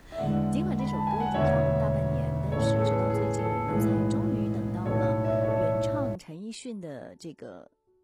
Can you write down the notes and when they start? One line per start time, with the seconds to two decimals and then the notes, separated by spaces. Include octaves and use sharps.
0.12 E5
0.17 E2 D3 G#3 D5 F#5
0.79 B5
0.93 A5
1.07 G#5
1.20 F#5
1.34 E1 D2 D3 C#5 E5
2.52 A1 A2 E3 A4 C#5
2.75 A4
2.81 G#4 B4
3.10 G#4
3.39 A4
3.68 B1 A2 E3 G#3 G#4 B4
4.85 B1 A2 F#3 A4 C#5
5.24 C#5 E5
5.34 D5
5.43 A4 C#5